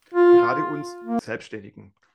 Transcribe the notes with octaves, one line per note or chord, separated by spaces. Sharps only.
F4
A#3